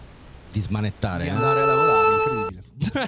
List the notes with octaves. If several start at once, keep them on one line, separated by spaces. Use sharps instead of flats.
A4 E6